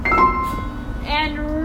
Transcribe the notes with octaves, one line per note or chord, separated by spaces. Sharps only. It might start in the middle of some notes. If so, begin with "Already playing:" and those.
C7
E6
C6